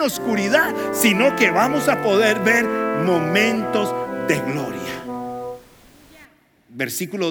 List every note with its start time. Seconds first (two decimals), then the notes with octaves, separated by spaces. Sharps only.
0.11 C3 G3 D4 F4
0.61 A2 G3 D4
1.10 F3 A3 E4 A4
1.59 D3 F3 B3 F4 A4
2.08 B2 B3 E4
2.57 A3 C4 E4
3.05 B2 G3 B3
3.55 B2 B3 E4
4.04 G3 C4 E4 B4
4.52 C3 F3 B3 E4
5.02 B2 B3